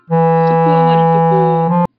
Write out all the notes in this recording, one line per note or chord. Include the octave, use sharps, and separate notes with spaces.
E3
F3